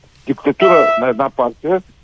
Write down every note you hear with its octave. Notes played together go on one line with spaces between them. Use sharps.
E5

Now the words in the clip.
диктатура на една партия,